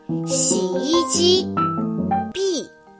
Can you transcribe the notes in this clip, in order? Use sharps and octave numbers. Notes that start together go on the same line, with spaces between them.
E3
C4
F#3
C4
C4 C6
G2
G2
E3 E6
A3
F#2
G5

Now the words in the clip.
洗衣机。B，